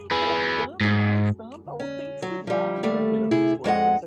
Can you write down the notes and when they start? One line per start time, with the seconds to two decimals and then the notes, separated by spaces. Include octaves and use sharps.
0.11 G#4 B4
0.81 G#2
1.80 C#4
2.22 F#3
2.47 F3 G3
2.83 D#2 G3 A3
3.31 C3 E4 G#4
3.64 F2 G#3 D#5 F#5